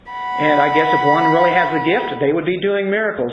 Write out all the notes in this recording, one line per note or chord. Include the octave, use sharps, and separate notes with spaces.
F#5 B5